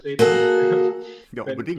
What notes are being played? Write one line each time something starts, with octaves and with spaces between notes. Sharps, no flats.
A#3 F#4 G#4 A4